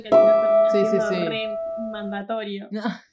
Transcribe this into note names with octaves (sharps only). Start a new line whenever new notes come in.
E5 D6